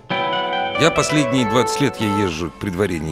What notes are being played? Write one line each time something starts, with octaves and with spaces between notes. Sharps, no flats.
F#3 B3 E4 G5
F#5
G5
D5
E5
B4
C#5
A4
A4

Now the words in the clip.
Я последние 20 лет я езжу при дворении.